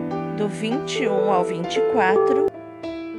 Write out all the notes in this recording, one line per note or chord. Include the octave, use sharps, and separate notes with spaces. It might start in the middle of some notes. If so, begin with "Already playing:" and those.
Already playing: E3 B3 D4
A4
B4
A4
A4
A4
G4